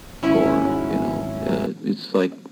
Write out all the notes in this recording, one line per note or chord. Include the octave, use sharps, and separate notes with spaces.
G#1 C#4 E4
G#2 F#3
G#1
F#3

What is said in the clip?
horror, you know. Uh, it's like,